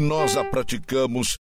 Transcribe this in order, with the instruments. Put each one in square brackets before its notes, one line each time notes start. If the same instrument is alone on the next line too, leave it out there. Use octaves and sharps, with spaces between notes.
[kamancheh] G4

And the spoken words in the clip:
nós a praticamos